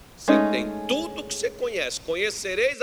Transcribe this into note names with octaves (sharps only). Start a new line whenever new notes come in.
G#3 A3 C#4 D#4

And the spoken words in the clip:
Você tem tudo que você conhece. Conhecereis